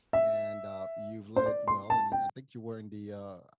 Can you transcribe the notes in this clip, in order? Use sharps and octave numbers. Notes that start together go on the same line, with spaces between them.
E5
C5
D5
C6
A5
G5